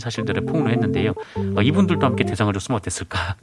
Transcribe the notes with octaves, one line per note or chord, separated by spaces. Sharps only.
C3 A3 C5
A4
G4
G4
F4
G4
A4
G2 G3 A4
A4
C5
A4
C5
A4
F4